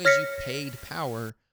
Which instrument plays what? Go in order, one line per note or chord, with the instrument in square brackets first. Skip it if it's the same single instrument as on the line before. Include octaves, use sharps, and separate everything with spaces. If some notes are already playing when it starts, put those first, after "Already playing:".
[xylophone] C#5 F6 A#6 B6 C#7